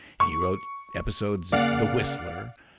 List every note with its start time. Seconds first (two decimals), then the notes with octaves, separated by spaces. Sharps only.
0.20 C#6
1.52 C#3 A#3 D5 F5 F#5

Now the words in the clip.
and he wrote episodes of The Whistler